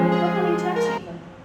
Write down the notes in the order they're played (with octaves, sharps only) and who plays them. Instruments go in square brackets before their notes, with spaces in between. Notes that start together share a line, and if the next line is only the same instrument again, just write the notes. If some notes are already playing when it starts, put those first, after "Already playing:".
Already playing: [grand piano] F3 G#3
[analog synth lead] G#4
A#4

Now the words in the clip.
era totalmente ativa.